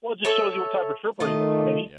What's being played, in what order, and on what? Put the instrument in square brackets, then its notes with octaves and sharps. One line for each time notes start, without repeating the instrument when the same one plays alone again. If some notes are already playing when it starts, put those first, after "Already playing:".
[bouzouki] A4 C#5 E5
[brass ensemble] D#3 A3 [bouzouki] F4 D#5